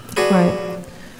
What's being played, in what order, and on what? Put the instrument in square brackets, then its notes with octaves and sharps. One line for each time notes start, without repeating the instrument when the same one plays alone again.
[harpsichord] D4 F#4 G#4 B4